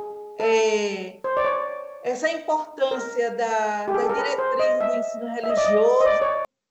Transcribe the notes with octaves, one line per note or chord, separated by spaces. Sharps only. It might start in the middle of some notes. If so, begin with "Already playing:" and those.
Already playing: G#4
A4
C5
D5
C#5
A#4
G4
G#4
A4
A#4
B4
C5
D#5
E5
E5
D#5
D5
D#5
D#5
D5
C#5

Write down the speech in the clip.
é, essa importância da, da diretriz do ensino religioso